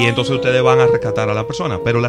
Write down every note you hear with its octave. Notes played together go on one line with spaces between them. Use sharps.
A2 F3 B4
A#4
G#2 E3 G3 B4
A#4
E2 C#3 E3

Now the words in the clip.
Y entonces ustedes van a rescatar a la persona. Pero la